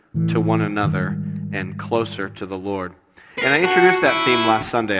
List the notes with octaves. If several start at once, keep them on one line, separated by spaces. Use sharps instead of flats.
A2 E3
G#2 D#3 G3
A#4 B4 C7
F#4 A5 C#6 F#6
C#7
E4 B6 D7 D#7